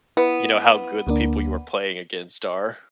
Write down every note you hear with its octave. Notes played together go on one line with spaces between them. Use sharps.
B3 E4 B4
D2 A#3 D4